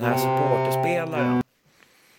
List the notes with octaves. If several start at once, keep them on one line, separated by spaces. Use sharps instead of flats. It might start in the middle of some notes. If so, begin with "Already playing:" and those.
B2
C3
B2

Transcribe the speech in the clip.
här supporterspelaren.